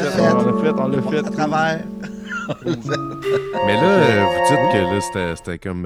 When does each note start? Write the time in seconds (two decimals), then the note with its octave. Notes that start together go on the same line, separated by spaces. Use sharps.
0.14 G3 A3 F4 G4 A4 C#5
2.85 C#3 E4 D#6
3.23 G4
3.53 F3 C#5 A#5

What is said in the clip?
fait, on l'a fait, on l'a On fait. passe à travers. Mais là, euh, vous dites Oui. que là, c'était c'était comme.